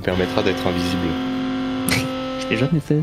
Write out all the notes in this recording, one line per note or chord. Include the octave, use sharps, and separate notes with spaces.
C4 F#4